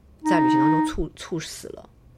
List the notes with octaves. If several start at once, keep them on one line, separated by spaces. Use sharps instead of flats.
D#4